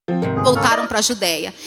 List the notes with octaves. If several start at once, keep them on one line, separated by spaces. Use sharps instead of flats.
F3 C4
D#2 G#2 C3 A#4
G1 G#4
A#3 C#4 A4 F6
E4 D5 D#5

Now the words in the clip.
voltaram para a Judéia.